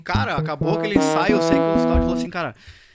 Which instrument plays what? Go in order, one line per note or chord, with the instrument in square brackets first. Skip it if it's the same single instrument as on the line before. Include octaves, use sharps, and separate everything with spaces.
[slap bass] G#2
D#3
[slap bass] D#3 [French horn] E3
[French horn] D#3 [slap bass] C#4
[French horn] E3 [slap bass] B3
[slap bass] C#4
B3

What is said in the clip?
cara, acabou aquele ensaio, eu sei que o Luiz Cláudio falou assim, cara,